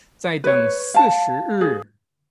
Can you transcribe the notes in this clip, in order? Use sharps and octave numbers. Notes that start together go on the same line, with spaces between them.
B4 C#5
F5 A5
G#4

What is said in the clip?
在等四十日